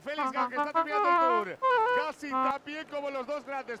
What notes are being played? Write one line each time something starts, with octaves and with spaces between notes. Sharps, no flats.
D4
C4
C4
B3
D4
E4
G#4
F4
E4
F4
C5
B4
A4
B4
C4